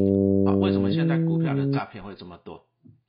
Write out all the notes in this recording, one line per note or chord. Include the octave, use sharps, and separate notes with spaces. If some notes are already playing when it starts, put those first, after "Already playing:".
Already playing: G2
E3
C#3